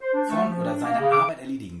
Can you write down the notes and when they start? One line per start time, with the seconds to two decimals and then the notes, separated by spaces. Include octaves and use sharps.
0.01 C5
0.14 D4
0.30 A3
0.45 F3
0.64 D4
0.83 A#3
0.99 C#3
1.12 D6